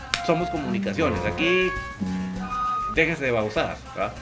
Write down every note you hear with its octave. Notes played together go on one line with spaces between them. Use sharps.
F5
G3
F2
C#5
F#2
D#6